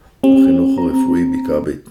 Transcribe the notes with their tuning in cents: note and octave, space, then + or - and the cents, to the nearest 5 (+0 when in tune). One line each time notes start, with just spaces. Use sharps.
C4 +45 G4 +15
C4 +0 A#5 +0